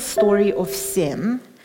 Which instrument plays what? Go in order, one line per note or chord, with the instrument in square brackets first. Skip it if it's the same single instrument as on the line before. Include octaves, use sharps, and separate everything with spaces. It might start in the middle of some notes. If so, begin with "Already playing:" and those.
[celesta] G4 E5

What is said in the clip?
story of sin,